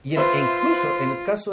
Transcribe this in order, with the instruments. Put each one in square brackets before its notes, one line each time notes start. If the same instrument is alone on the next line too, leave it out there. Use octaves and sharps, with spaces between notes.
[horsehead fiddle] F4 [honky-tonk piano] B4 C5 E5 [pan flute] C6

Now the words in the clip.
y en- e incluso en el caso